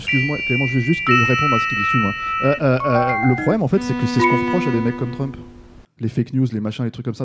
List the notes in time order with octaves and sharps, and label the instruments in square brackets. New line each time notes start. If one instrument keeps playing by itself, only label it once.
[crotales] B6 D7 F7
E6 A#6 E7
[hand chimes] C#6
G5
C7
F#5
D#4
[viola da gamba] B3
[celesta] F4 B5 C#7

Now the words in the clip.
Excuse-moi, Clément, je vais juste te répondre à ce qu'il dit. Excuse-moi. Euh, euh, euh, le problème, en fait, c'est que c'est ce qu'on reproche à des mecs comme Trump. Les fake news, les machins, les trucs comme ça.